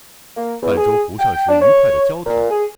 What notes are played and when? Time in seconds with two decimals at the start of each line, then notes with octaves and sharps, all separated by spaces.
0.37 A#3
0.62 E2
0.78 G#4
1.19 G5
1.49 D4
1.61 C#5
2.26 A#2
2.50 G#4